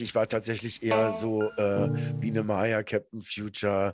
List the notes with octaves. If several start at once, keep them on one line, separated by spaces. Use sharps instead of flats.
A3
F6
A#2 D3